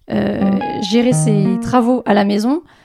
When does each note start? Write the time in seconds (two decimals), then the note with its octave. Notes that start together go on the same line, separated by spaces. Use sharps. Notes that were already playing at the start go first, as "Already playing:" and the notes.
0.41 G3
0.61 G#5
1.11 D#3
1.45 A#3